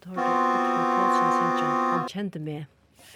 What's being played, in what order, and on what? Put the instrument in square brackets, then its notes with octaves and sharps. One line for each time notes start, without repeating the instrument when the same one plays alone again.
[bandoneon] B3 C4 F4 F#4